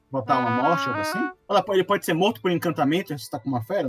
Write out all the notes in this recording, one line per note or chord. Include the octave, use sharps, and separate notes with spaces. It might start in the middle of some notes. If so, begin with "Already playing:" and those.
B3
B3
C#4
D#4
F#4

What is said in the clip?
Botar uma morte, algo assim? Pode- ele pode ser morto por encantamento, se tá com uma fera?